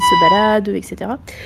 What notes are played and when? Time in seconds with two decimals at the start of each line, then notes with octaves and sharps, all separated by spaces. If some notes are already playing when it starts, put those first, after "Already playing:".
Already playing: B5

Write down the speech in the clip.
se balade, etc.